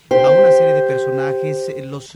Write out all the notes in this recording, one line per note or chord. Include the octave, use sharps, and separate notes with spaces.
G4 C5